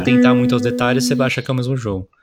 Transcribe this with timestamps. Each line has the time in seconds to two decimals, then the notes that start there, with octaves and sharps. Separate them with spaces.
0.07 B3